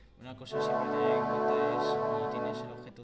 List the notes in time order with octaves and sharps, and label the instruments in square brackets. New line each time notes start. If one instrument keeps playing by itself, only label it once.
[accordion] B2 D3 A3